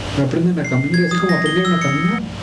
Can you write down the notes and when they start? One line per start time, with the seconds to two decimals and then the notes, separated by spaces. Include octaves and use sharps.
0.65 C7
0.94 G#6
1.11 D#6
1.29 A#6
1.46 G7
1.65 E6
1.82 C#7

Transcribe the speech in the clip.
aprenden a caminar, así como aprendieron a caminar,